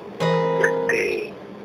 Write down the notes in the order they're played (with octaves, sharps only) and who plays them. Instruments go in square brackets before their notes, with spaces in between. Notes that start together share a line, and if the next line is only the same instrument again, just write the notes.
[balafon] E3 [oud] C4 [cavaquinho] G#4 B4 D#5 [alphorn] A#4